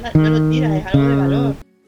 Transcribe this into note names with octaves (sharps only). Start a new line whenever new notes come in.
D#3
C#3